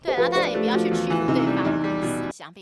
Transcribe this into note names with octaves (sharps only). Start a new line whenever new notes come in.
C5
F3 B4
D4 C5
A3 G4
F3 F#4
E2 F4
E3 E4
C3 D#4
G3
E2 D#4
G3
B2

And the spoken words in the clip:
对，然后当然也不要去屈服对方，以死相逼。